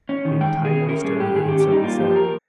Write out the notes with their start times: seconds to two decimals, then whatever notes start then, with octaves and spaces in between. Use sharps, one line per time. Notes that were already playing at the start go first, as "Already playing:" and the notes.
0.09 C#4
0.25 D#3
0.41 G#3 G5
0.57 D#3
0.65 G#4
0.73 C#4
0.88 C#4 A#4
1.04 G3 G#4
1.20 G#2 G4
1.36 D#3 G#4
1.48 G4
1.52 C#4
1.60 G4
1.68 G3 D#4
1.83 A#3 F4
2.00 F3 G4
2.16 A#4